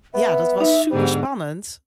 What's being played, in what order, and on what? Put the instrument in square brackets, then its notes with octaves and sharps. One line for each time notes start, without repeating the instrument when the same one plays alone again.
[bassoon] B3 [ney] E5
[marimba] D#4 [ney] E5
[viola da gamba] G#2 D3 B3 [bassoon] G3 [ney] C5